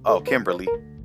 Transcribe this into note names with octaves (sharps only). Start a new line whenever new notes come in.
A4
B4
C5
A#4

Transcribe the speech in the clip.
Oh, Kimberly.